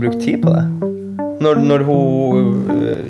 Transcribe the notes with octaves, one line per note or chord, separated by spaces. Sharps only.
A#3
E3
G3
D4
A#3
E3
G3
D4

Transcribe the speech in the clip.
bruke tid på det? Når, når hun øh,